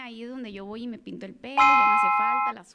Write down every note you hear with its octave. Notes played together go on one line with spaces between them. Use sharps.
G#5 C6 E6 C7 D#7